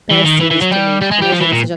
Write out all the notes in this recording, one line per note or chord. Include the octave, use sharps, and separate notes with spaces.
E3
D#3
E3
E3
F#3
G3
G3
G#3
G3
F3
E3
A#2